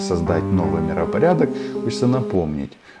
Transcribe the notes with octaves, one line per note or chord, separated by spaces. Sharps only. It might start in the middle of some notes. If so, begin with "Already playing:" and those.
Already playing: G3
G2
G3
G#3
C3
G#3
G#3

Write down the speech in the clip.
создать новый миропорядок, хочется напомнить,